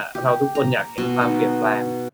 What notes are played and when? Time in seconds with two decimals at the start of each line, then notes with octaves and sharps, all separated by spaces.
0.15 G4
0.55 A#5
0.98 B2
1.21 D#4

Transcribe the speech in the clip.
เราทุกคนอยากเห็นความเปลี่ยนแปลง